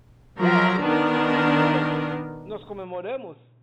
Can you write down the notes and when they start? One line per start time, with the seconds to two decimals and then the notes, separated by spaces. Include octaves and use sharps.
0.40 F3 F#3 A#4 A#5
0.82 D#3 B3 D4 A#4